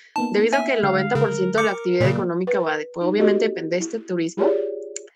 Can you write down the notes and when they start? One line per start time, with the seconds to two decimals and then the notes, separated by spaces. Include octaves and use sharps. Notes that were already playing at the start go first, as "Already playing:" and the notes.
0.16 A#3 B3 D#4 A5
0.53 E5 G#5
0.83 D3 G#3 F5
1.15 C#3 A#4
1.58 A#4 D6 C#7
2.01 A#2 C#3 F#3 A#3 D5
2.47 B4
3.01 D#4
3.18 B3 F#4 G4 A4 D#5
3.80 E4
4.37 F4 G4 G#4 C#5 D5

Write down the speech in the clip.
Debido a que el 90% de la actividad económica va de, pues obviamente depende de este turismo